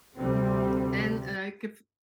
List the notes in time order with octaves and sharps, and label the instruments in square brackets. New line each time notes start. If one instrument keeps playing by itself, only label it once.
[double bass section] D2 C3 G3 C4